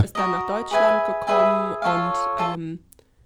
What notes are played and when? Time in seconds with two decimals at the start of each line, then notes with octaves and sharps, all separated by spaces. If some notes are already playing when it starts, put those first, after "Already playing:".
0.15 F#4 A#4 D#5
0.71 G#4 B4 E5 G#5
1.27 G#4 B4 E5 G#5
1.82 F4 A4 C#5 F5
2.38 F4 A4 C#5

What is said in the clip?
ist dann nach Deutschland gekommen und ähm,